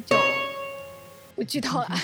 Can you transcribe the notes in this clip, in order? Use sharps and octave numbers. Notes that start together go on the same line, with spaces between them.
C#5